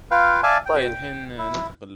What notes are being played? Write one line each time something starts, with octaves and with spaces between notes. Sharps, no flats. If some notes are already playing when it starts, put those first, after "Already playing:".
F4 B4 F5 G5
D5 E5 F5 G#5 A5
G5
E4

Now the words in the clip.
طيب الحين ننتقل